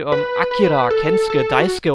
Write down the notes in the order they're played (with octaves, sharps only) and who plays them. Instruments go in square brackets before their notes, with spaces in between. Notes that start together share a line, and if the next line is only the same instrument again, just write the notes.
[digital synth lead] B4
B4
A4
A4
F#4